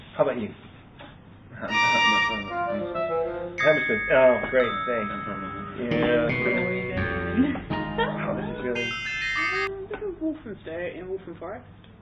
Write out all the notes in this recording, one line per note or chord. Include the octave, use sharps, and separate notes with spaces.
A#5 D6
F4
D5
F3
E5
E3
F3
D#6 G#6 A#6 C7 C#7
D#6 E6
D#3
B2
F2
D#3 G#3 D#4 F4 G5 A#5
G6 C7 D#7 F7 G7
E6
G6 A6 E7
A#6 C7 D#7
D6 D#6 A6 C7 C#7
D6 D#6 G#6 A#6